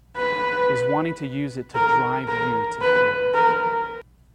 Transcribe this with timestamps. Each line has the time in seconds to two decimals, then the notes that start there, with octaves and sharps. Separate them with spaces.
0.17 B4
1.75 A#4
2.28 A#4
2.82 B4
3.34 A#4